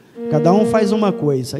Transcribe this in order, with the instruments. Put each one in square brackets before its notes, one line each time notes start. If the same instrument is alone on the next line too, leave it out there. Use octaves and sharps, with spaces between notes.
[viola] A#3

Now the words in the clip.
Cada um faz uma coisa.